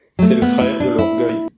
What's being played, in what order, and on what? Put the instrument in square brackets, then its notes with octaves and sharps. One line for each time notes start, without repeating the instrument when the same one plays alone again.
[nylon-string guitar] F#3
A3
B3
E4
D4
E4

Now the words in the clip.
c'est le frère de l'orgueil.